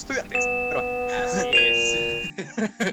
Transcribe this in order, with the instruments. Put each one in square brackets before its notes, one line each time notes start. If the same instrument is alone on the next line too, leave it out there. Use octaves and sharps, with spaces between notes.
[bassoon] B3 [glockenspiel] E7
[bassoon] A#2 [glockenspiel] G#6 D#7 F7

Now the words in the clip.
Estudiantes. Pero bueno. Así es.